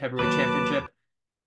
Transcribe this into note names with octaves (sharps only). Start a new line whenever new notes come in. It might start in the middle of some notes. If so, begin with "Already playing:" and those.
D#2 F#3 B4 A5 D6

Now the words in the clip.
Heavyweight Championship.